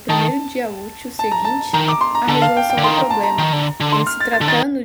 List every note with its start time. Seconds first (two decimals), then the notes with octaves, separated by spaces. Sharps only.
0.09 D#3 A5
1.19 A5
1.31 A#5
1.45 A5
1.73 D#3 A#5
1.88 D6
2.01 C6
2.15 A#5
2.28 D3 A5
2.42 F5
2.57 G5
2.70 G5
2.78 D3
2.83 D#3 C6
2.97 A#5
3.10 A5
3.23 A#5
3.38 D#3
3.53 D3
3.80 D3
3.92 C6
4.07 F6
4.20 A6
4.33 A6
4.41 D3
4.48 D#3 A6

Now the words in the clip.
primeiro dia útil seguinte à resolução do problema, em se tratando